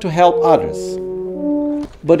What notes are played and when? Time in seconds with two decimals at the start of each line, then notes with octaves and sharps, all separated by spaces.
0.24 A#4
0.64 F#3
1.35 D4